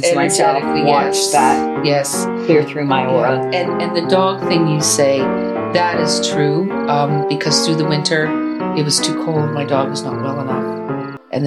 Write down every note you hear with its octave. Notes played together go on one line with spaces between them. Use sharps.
G3
A#3 D#4 G4
G3
A#3 D#4 G4
C#3
F#3 A#3
C#3
F#3
A#3
C3
F3 G#3 C4
C3
F3 G#3 C4
A2
F#3 A#3 D4
A2
F#3 A#3 D4
G3
A#3 C#4
G3
A#3 C#4
F#3
B3 D#4
F#3
B3 D#4
A#2
F3 A3
A#2
F3 A3
C#3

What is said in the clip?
cleanse myself. Watch yes. that Yes, clear through my aura. Yeah. And and the dog thing you say that is true um, because through the winter it was too cold. My dog was not well enough. And